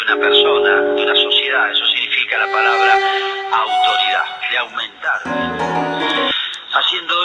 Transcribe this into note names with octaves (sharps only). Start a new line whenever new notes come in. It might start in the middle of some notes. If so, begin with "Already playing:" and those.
D4 F#4 G#4
G4
F#5
E2 F#3 G#3 D4
A3 A#3
E2 C#4 F#4 A#4 C#5 G#5
D4 F#4 D#5 A#5
E4 A#4 D#5 A#5 C#6
C4 B4 C#5 B6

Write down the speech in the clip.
una persona, de una sociedad, eso significa la palabra autoridad, de aumentar bien. Haciendo